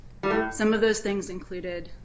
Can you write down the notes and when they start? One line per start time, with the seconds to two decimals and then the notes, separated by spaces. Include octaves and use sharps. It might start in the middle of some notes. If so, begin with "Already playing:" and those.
0.23 G3
0.30 A2 A3